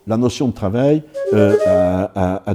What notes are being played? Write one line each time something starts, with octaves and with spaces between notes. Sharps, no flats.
C#5
G4
D5
G#4
D#5